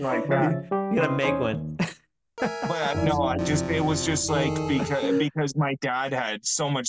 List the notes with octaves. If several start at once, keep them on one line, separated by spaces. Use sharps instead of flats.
D4 E4 B4 C#5
C#3 F3 C#4 E5 A6
G3 G4
C#3 C4 E4 B4 D#5 C6
E2 C#4 D#4 C5 D#6 G#6
D#2
A#4 E5 G#5
F#1 F2 D#4 E4 D5
C3 F3
D#3 G#4 A4
C#4 A#4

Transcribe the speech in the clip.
like that. You gotta make one. but no, I just it was just like because because my dad had so much